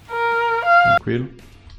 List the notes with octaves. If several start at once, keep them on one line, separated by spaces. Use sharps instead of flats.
A#4
F5